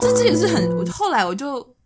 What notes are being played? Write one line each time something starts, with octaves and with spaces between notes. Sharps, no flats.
A2 B4
A2
F3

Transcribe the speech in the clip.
这这也是很，我后来我就。